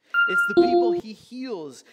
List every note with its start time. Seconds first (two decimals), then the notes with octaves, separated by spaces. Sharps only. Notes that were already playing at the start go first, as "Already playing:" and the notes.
0.14 F6
0.57 F4